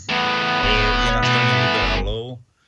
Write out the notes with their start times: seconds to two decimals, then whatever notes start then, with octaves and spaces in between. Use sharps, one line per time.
0.09 E2 A2 B3
0.63 D#1 A2
1.23 B2 E3 A3
1.82 F#1